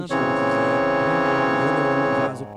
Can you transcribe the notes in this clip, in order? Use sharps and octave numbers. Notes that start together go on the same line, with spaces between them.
C#3 E3 C4 C#5